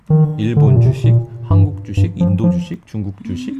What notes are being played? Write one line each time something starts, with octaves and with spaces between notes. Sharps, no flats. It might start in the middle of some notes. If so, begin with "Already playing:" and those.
D#3
D3
C3
A#2
C3
A#2
G2
G2
F3
F3